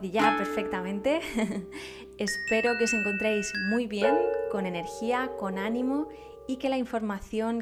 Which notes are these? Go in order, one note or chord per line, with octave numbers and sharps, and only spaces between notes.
D4 A4 G#5
A#6
E7
F#6
E7
G#6
A4 A#4 C#5 G#5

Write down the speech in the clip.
ya perfectamente. Espero que os encontréis muy bien, con energía, con ánimo y que la información